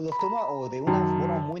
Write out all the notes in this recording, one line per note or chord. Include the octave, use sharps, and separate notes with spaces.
B5
A#5
F#2 D#3 F#3 A5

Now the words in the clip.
los toma o de una forma muy